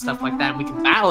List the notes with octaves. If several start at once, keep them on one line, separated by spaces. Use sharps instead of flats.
B3
C4
C4
D4
D4
E4